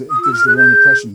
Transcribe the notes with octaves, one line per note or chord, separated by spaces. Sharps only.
D#6
F4
E6
F6
G#4 F#6
G6
G#4